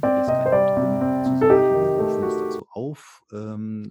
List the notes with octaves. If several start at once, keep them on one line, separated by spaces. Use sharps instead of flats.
C4 D5
C3 D#5
C5
G3 D5
C3
C4
C3
A4
D#4 G4
D#3
A3
F#4